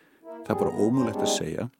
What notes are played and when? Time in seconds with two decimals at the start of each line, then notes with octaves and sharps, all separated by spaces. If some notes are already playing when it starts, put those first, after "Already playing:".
0.24 A#3 E4
0.45 E2 G2 G3 G#4
0.68 D#3 E3 B3 A#5
0.92 G2 G3 C#4 C5 A#5
1.09 D#3 G3 G#3 B3 C#4 D4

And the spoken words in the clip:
það er bara ómulegt að segja